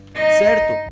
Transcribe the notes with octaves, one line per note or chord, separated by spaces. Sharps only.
D#4 D#5